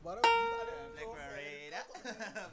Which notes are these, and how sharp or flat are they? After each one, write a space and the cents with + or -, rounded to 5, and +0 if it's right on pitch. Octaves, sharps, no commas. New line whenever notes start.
A#4 -15